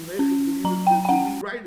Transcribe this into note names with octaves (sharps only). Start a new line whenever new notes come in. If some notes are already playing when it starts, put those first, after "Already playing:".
C#4
F#3 A#5
G5
G5
C#4 F#5